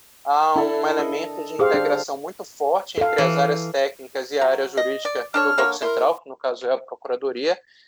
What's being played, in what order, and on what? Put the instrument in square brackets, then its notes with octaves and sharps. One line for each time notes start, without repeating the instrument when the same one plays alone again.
[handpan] D4 [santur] E4 A4
[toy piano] A#4 [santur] D#5
[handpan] G4 C5 F5 [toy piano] G#4 D#6
[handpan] D4
A4 F5
[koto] E3
[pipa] F#3
D#5
D5
[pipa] D4 A4 C#5 [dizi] F6
[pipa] D3 A#3 C#5
[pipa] E4 C6 [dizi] A#4